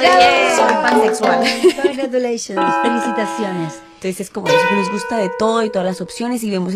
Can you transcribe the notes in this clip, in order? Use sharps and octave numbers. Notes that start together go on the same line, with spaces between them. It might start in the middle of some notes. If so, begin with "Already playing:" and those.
B4
G3
C#5 A5
B3 A4
A#3 C4 F5
E4 C#5 G#5 B5 E6 G6
A#4 B4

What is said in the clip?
bien. Soy pansexual. Congratulations, felicitaciones. Entonces es como eso, que nos gusta de todo y todas las opciones y vemos